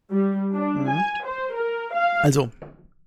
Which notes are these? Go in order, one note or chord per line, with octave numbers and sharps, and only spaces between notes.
G3
D4
G#5
C5
A#4
F5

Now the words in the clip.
Mhm. Also,